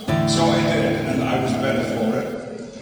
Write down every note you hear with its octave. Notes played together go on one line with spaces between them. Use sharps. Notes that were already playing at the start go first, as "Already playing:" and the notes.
E2 A2 D3 A3 E4 D5